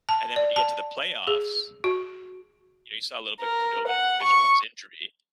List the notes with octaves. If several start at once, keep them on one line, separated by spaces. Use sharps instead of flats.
A5
D5
A5
G#4
F#4
A#4
F#5
C#6